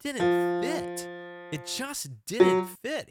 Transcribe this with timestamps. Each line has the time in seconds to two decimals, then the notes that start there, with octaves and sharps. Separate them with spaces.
0.20 F3
2.40 F#3